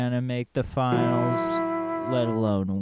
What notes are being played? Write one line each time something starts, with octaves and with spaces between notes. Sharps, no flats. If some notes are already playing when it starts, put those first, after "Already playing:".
A2 E3 F#3 E4